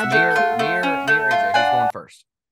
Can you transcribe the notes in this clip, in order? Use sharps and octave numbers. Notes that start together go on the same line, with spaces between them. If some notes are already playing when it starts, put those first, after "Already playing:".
Already playing: E5 F#5
A3
F4
A3
C#4
A3
F4
D4 F#5 G#5